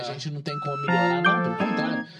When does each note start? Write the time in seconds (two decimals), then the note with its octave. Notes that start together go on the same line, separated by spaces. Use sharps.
0.50 E6
0.88 F3 F5 A5 A#5
1.24 A4 D6 G6
1.60 A#3 C4 D#4 G#6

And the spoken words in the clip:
A gente não tem como melhorar. Não, pelo contrário.